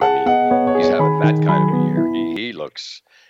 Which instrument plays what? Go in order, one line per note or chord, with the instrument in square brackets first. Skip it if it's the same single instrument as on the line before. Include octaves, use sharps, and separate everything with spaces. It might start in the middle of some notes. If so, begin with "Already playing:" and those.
[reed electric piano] G#4 [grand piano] F#5 A5
[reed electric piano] B3 [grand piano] D#5 F#5
[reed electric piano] B3 [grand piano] C#5
[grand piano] C#5
[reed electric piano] G#4
[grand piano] C#5
[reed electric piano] D#3 [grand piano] G#5 B5
[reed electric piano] D#3
[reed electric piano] F#3 [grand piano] G#5 B5
[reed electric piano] B3
E4